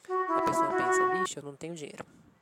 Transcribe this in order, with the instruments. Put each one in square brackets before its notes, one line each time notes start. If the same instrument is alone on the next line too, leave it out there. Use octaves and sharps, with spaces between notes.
[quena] F#4
E4
E4
E4
F#4
F#4